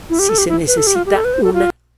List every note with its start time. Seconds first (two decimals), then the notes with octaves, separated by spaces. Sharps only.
0.10 E4
0.19 G4
0.29 A4
0.38 G4
0.49 E4
0.67 B4
0.77 A4
0.87 G4
0.95 F4
1.06 G4
1.15 A4
1.25 B4
1.34 C5
1.44 A4
1.54 F4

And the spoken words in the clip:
si se necesita una